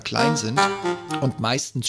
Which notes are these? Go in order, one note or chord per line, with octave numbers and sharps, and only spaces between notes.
A#3
G3
F3
D#3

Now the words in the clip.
klein sind, und meistens